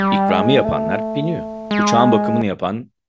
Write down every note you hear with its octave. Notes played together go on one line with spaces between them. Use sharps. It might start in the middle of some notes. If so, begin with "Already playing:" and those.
Already playing: G3
G#3
A3
G#3